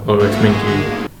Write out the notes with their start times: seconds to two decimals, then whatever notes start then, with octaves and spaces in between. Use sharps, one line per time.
0.20 G2 A3 D4 E4
0.32 A#3 B3 F#4 E5
0.49 G#3 G#4
0.67 D3 F#4
0.79 A#3
0.91 B2 D#3 F#3